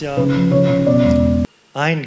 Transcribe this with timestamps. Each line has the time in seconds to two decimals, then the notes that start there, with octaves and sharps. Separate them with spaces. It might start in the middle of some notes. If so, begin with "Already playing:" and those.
0.17 C#3 B4
0.34 F3
0.51 C#3 C#5
0.69 C#3
0.87 B2 D5
1.04 E1